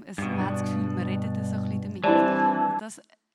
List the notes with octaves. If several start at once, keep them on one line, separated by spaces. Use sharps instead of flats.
G2 B2
D4
E3 G3 C4 D4 E4 D5 A5